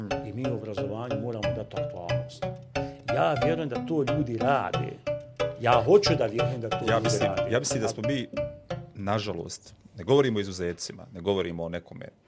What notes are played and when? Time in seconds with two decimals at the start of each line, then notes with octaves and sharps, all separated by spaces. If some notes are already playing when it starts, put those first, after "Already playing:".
0.11 C#3 F#5 A5
0.45 C#3
0.78 C#3
1.11 C#3
1.43 D4 G#5 B5
1.77 D3
2.09 D4 G#5 B5
2.43 F#3
2.76 C#3 F#5 A5
3.08 D4 F5 G#5
3.36 F5
3.42 B3 D5 F#5
3.75 B3
4.08 D4 F4 G#4
4.41 B3
4.74 F3 F#4 A4
5.07 D4
5.40 D4 G#4 B4
5.72 D4 A4 C#5
6.06 D4 F#4 A4
6.39 D4 F#4 A4
6.72 F#3 F#4 A4
6.88 F#4 A4
7.05 D4 F4 G#4
7.21 D4 F#4
7.37 D4 F4
7.71 C#3
8.04 D4
8.37 D4
8.71 F3